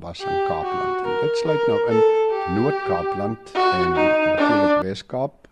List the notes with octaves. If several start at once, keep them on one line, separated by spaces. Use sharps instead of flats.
G4
F#4
A#4
A#4
A4
G4
F#4
D#4
D4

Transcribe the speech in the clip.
was in Kaapland en dit sluit nou in Noord-Kaapland en natuurlik Wes-Kaap